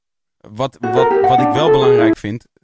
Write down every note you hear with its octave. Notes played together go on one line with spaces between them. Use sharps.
F#4
A#4
G4
F#5
D4
F4
A4
G#4
E4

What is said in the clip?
Wat, wat, wat ik wel belangrijk vind,